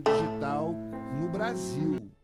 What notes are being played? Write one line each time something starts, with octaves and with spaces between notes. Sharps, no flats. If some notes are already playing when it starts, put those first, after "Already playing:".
A2 A3
E4
C4
F#3
F#3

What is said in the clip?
digital no Brasil.